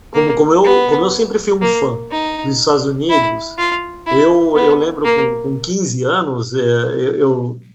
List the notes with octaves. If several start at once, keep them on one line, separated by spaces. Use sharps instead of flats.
A#3
B3
A#3
D#4
E4
F4
E4
B3
A#3